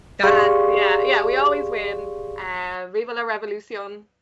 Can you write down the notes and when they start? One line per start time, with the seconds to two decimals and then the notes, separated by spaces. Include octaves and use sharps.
0.24 G4 G#4 D5 F5 C6 C#6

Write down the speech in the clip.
That's And yeah, yeah, we always win. Uh, Viva la Revolution.